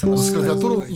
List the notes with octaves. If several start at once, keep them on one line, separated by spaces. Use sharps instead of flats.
G3 G4